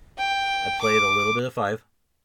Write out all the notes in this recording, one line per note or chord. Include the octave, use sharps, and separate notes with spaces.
G5
D6